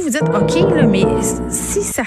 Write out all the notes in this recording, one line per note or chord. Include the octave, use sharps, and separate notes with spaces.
E3 A#4
B4
A#1 A#4
B4
A#1 A#4
B4
A#1 A#4
B1 A4